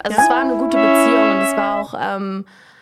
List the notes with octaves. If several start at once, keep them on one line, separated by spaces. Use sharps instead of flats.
E4 G#5
C#4 E5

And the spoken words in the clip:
Also Ja? es war eine gute Beziehung und es war auch ähm,